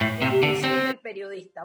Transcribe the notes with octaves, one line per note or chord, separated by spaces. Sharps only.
A2
C3
G4
D3
C4